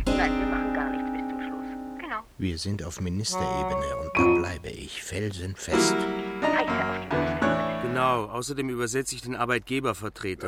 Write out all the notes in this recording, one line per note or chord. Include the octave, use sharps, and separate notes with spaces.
C4 D4 D#4 G#4
F#3
C#5
F2 F#3 C#6 D#7
F#3 G3 A#3 E4
D4 D#4 D#5 A#5
F#2 A#3
E2 D3 B3
A2 E3 D4 C#5 F#6